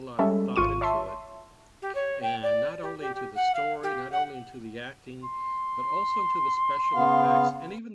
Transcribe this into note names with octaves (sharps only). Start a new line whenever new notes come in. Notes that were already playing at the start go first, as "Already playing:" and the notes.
G3 G#3 C#4 A4 E5
G#1 F4 C#6 D#7
C#5 E5 A5 C6
G4
C#5
G5
D5
G4
G4
G4
F#5
F5
G4
F#5
C6
C#3 B3 F5